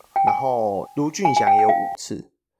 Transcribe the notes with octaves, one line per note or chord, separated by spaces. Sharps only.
G5
G#5
G#5
G#5
G5
G5
F5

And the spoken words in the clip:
然后卢俊祥也有五次。